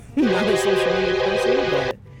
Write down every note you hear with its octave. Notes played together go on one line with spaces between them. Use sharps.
F#4 G4 B4 C5 D#5 G#5